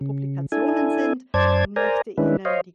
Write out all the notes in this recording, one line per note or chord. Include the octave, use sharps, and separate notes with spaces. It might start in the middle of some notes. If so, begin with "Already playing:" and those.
C#3
D4 E4 A4 G#5
F#2 C5 D5 A5 G#6
A#4 C5 D5 G#5 A#5
D#3 G#3 C#4 D4 E4 B4
C5 C#5 D#5 F5